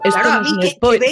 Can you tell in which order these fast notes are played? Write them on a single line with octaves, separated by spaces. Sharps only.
A5 F#6 D#6